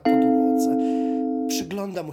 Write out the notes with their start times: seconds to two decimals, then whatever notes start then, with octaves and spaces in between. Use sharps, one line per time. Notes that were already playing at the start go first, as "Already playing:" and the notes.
0.05 C4 D#4 A4 F5